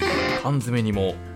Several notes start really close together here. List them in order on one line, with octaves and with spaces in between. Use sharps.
G4 F4 C#5 D4 C5